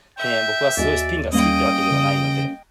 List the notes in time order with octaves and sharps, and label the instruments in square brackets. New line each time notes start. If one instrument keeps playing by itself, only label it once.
[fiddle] E5 [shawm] G5
[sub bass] D#2 [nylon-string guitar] F#4 D#5 G#5 [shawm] D5
[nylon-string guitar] G3 A#3 C#4 [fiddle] D#5 G5 [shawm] D#6
[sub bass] C#3